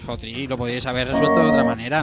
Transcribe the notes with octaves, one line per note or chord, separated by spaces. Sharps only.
F#2 A#3 D#5 C#6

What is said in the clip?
Fotri, lo podíais haber resuelto de otra manera,